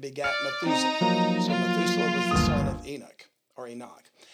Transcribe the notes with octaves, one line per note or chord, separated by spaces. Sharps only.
D5 F6 C#7
C4 D#4 A#5
F3 F#3 A#3
F4
G1 D#2 D#6